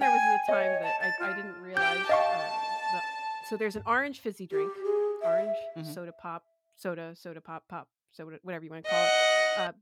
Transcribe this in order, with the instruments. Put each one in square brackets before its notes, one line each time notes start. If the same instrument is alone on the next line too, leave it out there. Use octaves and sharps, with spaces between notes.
[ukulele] G5 [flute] G#5
[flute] C#5 [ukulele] D#5
[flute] A5
A6
F4
[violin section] G4 G5 [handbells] G6
[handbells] D#5 F5 C#6 [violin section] A5
[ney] G4
G#4
E5
[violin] D#5 F#5